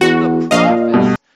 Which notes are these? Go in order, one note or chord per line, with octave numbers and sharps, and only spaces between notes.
E2 F#4
A#1 D#5 F5
A#2
G2 B2 A3